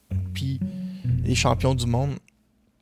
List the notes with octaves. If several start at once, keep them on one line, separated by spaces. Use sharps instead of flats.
F#2
F#3
F1 B2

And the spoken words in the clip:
puis les champions du monde.